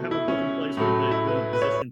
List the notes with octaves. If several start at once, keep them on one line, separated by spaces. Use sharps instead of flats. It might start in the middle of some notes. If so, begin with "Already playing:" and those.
Already playing: B2 F#3 A3
E4
C#4
A2 F#3 A3
E4
B4
B4
C#5